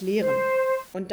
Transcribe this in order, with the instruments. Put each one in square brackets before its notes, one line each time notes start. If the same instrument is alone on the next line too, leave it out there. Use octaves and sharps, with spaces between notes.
[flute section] C5